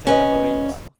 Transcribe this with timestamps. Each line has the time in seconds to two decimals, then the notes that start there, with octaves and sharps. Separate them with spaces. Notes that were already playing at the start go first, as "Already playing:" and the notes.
0.07 C#4 B4 D#5